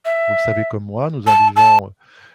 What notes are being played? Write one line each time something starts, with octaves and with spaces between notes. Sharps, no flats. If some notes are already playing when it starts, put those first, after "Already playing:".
E5
A5
A5